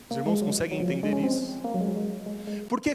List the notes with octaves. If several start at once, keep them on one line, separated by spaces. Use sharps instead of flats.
A#3
G#3
F#3
F#3
F3
F#3
G#3
C#4
C4
A#3
F#3
G#3
F#3
G#3
G#3
G#3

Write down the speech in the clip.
Os irmãos conseguem entender isso? Porque